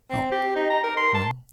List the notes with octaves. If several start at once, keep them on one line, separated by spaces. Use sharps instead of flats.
C4
G4
D#4
A#5
A#4
C6
A5